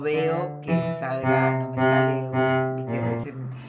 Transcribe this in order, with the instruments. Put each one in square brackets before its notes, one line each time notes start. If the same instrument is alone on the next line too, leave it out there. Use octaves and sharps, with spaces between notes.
[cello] D3
E3
C3
C3
C3
A#2